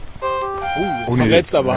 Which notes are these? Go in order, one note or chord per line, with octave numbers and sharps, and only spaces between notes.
G4 C5
G4
F5 G5
F5